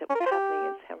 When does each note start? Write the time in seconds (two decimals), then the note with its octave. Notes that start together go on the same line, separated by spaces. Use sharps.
0.09 C#4
0.15 A#4
0.20 F4
0.26 C5
0.31 G4